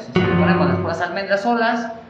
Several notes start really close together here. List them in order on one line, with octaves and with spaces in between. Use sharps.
F#3 G2 F3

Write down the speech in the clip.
Si ponemos después almendras solas,